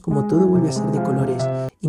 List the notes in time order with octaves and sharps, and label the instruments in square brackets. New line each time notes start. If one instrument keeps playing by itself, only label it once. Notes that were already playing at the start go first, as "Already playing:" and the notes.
[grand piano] G#3
E3
C3
G#3
F3 F5
C3
C3 E5